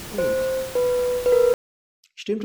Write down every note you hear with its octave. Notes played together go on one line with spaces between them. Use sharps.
C5
B4
B4
A#4